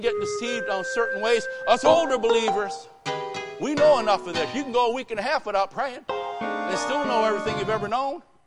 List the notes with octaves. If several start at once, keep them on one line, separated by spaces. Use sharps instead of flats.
G#4
C5
D#3 C4
A#4
G5
G4 G#4 B4 D#5
G#4 E5
A3 B3 F#4 F5
B2 C4 D#5 A5 A#5
G#4 C5 F5 G5 A#5
A3 C4 D4 D#4 C#6
A#4 D5 G#5 D#6
G3 A3 D#5
D2 G2 C3 F4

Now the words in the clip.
get deceived on certain ways. Us older believers, we know enough of this. You can go a week and a half without praying and still know everything you've ever known